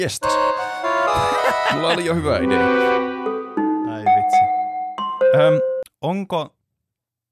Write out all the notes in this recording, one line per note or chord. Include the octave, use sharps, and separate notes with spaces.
D#4 C5 C#5 F#6
F#5
E4 F4 C#5 F5
G#4 B4 D5 D#6 E6
D#5 E5 F#5 B5
F2
C4 F#4 G4 B4
A4
D#4
F#5
F#5
C6
C5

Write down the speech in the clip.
jestas. Mulla oli jo hyvä idea. Ai vitsi. Öm, onko...